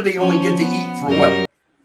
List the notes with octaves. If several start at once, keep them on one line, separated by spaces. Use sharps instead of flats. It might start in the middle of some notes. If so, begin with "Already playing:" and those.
F3 C#4
B3
F#2 G3 A#4